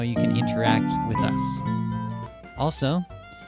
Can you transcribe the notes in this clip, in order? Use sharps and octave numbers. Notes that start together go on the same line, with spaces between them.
A2 F3 A#3 D4 D#5
G#5
D3 F#3 B3 D4 A5
C3 D#3 G3 C4 B5
A#2 F3 A3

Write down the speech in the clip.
you can interact with us. Also,